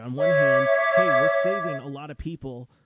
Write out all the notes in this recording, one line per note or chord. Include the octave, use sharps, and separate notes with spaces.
C#5 E5 D6